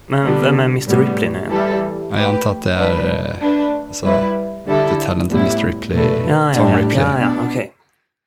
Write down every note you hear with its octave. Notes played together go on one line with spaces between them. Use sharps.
D3 G3 B3 D4
A2 G3 B3
E3 G3 E4 A4
A3 G4 B4
G3 D4 B4
A3 D4 B4
G3 E4 B4
D3 G3 E4 A4
A2 G3 B3 E4
B2 A3 D4 B4
A2 G3 D4 G4
B2 B3 D4